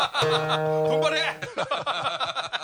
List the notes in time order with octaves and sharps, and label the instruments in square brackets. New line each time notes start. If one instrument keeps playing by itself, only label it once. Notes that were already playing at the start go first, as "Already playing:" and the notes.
[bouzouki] D#3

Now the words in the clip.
분발해.